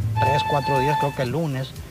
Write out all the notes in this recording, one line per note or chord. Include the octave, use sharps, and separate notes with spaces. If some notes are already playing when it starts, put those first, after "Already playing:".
Already playing: F#2 A2
A5
A5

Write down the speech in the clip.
tres, cuatro días, creo que el lunes,